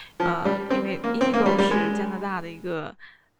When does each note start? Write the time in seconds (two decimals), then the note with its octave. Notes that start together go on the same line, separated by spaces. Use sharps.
0.20 F3
0.45 G3
0.70 C4
1.04 A#3
1.21 C4
1.34 A#3
1.46 G3
1.59 G3
1.71 G#3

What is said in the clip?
呃，因为 Indigo 是加拿大的一个。